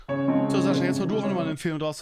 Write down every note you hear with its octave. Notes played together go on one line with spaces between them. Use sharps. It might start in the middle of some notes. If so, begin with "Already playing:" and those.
C#3 C#5
F3 G#3 C4 D#4
C#3
F3 G#3 C4 D#4
C3
D#3 G3
C3 C#5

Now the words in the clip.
So, Sascha, jetzt mal du auch nochmal eine Empfehlung draus.